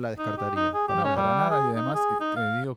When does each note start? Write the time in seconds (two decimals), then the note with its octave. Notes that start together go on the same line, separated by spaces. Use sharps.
0.19 D#4
0.38 G4
0.56 D#4
0.74 G#4
0.88 G4
1.04 C#4
1.16 G3
1.51 G#4
1.76 D#4
1.94 G#4
2.21 D#4
2.36 F5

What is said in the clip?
la descartaría. Para no, nada. para nada. Y además eh, te digo